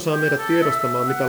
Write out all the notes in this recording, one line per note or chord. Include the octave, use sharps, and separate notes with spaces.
G4
A4
E5
F#5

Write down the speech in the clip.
saa meidät tiedostamaan, mitä